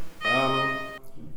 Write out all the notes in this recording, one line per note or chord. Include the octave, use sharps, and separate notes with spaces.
D#5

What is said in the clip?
ähm,